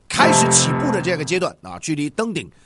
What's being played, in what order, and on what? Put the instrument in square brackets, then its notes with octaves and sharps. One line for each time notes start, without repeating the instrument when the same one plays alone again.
[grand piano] F1 F2 C3 F3 A3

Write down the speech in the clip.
开始起步的这个阶段啊，距离登顶、